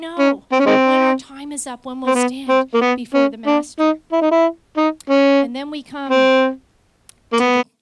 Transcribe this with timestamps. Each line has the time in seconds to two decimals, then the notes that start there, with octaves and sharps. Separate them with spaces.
0.19 C#4
0.52 C4
0.59 C#4
0.66 D#3 G#3 C4
2.07 C4
2.15 B3
2.49 C4
2.74 A#3
2.81 B3
3.14 C#4
3.47 D4
3.79 D#4
4.12 E4
4.21 D#4
4.31 E4
4.77 D#4
5.10 C#4
6.09 C4
7.33 A#3
7.40 B3